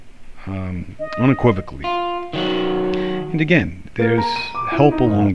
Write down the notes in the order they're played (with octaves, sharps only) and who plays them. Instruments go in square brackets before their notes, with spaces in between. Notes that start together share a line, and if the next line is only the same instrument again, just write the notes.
[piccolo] D#5
[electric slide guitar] F4
D#3 F#3 F#4
[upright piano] A#3
A#5
D#7
D6
E4
D#4
F#1